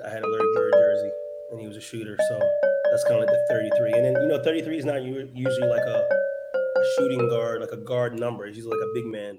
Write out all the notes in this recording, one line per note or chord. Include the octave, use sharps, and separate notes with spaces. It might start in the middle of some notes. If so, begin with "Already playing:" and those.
A4
A4
B4
D5
D#5
D5
C#5
D5
D5
D5
D#5
D5
D5
C#5
C5
D5
D#5
D5
C#5
C5
C5
B4
A#4
A4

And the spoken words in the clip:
I had a Larry Bird jersey, and he was a shooter. So that's kind of like the 33. And then you know, 33 is not usually like a a shooting guard, like a guard number. It's usually like a big man.